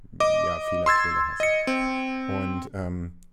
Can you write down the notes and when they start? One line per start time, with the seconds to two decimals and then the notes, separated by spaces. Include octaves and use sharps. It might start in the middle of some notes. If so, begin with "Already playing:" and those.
0.20 D#5 D6
0.86 C6 E6 G#6 A6
1.40 D#5 C#7
1.67 C4